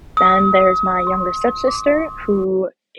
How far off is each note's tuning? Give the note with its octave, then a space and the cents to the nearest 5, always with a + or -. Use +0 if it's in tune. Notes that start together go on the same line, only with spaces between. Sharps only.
D#6 +40
C6 +25
D6 -10